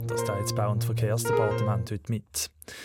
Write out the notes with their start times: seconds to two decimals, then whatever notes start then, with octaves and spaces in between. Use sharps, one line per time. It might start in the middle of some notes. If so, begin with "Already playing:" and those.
Already playing: A#2
0.10 A#4
0.18 C5
1.25 A#4
1.33 G#4
1.42 A#4
1.51 C5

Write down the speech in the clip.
Das teilt das Bau- und Verkehrsdepartement heute mit.